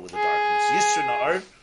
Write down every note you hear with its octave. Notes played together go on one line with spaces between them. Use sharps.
G#4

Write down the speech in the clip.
with the darkness. Yisr na'ar